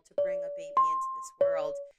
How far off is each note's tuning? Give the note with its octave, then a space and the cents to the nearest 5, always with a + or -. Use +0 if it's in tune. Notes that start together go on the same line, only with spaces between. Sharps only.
D5 -35
C6 +15
C#5 +30